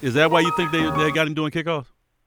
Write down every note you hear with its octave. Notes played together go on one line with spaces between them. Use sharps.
A#4
A#5
D#6
G#6
D#2
C#6